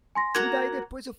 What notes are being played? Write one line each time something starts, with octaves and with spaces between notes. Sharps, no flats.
G#5 C6 A#6
A#3 F#4 A#5 G#6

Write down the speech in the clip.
E daí depois eu